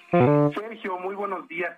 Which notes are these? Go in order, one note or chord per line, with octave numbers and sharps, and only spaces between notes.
F3
B2
D3